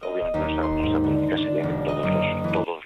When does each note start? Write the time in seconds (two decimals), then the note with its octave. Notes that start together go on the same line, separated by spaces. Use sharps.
0.03 D#5
0.34 D#2
0.63 C6
0.83 G#2
1.04 D3
1.37 D4
1.63 E1
1.88 D#5
2.03 F#1
2.44 E3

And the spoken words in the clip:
obviamente nuestra nuestra política sería que todos los todos